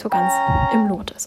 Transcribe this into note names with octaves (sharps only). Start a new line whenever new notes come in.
C#4 G5 A#5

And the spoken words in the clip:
so ganz im Lot ist.